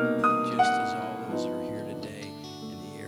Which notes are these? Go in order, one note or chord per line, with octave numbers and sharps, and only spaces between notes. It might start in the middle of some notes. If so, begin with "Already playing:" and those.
Already playing: B2 A#3 D#4 F6
D#6
F#5
F3 B3 D#4